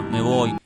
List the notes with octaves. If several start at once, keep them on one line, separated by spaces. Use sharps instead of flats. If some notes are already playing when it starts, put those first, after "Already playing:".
Already playing: G#2 E3 G3 A5
A5
G#5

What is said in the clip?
me voy.